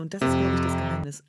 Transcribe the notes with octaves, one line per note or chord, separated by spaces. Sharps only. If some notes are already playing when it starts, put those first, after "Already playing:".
F2 C3